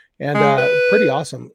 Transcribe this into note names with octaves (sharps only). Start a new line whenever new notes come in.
G#3
B4